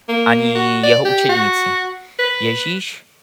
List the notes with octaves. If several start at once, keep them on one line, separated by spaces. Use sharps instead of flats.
A#3
F#4
D5
G4
F#4
B4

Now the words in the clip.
ani jeho učedníci. Ježíš